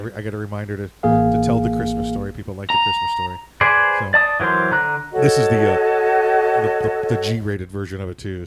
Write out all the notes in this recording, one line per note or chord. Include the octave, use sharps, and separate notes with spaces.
A1 A#3 G#4 F5
A#5
G#4 B4 C5 D5
D5 A5 D#6
E3 F#3 A#4 C5 C6
D3 A#5 F#6
F#4 A4 C#5 D#5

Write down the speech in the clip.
re- I got a reminder to to tell the Christmas story. People like the Christmas story, so this is the uh, the, the the G rated version of it too.